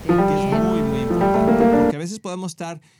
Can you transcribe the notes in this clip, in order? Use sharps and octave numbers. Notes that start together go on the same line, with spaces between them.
F3
G3
A3
F3
G3
A3
A#3
A#3
D4